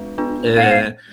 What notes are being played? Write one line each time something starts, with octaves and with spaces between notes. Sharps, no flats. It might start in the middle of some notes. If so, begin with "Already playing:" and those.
Already playing: G#3 D4 F4 B4
B3 D4 F4 B4
B3 F5
F#5
F5